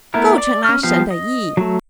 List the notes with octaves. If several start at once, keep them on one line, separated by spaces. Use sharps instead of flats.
A3 B3 E4 A#4
D5
C#4 F6
F3 B3 G4 F5
D#5
F#3 A3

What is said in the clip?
构成了神的义。